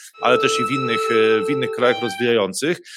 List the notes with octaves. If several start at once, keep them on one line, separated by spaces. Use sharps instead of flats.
E2 D3 A4 E6
G4 A4
G5